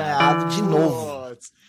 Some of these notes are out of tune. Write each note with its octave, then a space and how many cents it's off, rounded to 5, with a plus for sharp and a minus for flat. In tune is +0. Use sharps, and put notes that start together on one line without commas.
E3 +25 D5 +0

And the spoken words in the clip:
ganhado de novo.